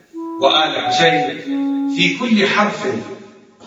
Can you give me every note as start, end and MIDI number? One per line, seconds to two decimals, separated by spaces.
0.14 0.73 64
0.84 1.26 78
1.45 2.14 61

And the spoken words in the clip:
وآل حسين في كل حرف